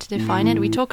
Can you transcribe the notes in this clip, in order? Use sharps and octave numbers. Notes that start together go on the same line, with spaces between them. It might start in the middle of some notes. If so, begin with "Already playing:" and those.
A2
E3